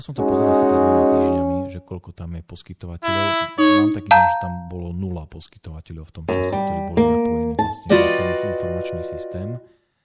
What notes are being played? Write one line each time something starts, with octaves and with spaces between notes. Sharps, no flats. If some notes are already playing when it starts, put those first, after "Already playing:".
G#3 C#4 D#4 F#4
E4
D#4 C#5
F5 A5 A#5 G6
F#2
G3
A#3
A5
F4 F#4 B4 D5 D#5 G5